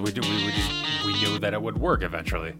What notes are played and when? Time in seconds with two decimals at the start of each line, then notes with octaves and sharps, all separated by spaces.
0.22 C#3
0.38 A#3
0.54 G#2
0.71 F4
0.84 D#3
1.01 G#4
1.15 B3